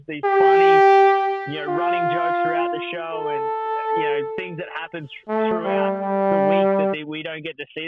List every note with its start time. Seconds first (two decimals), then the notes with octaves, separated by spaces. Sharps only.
0.24 G4
1.68 F4
3.13 A4
5.29 A3
5.64 G3
6.00 G3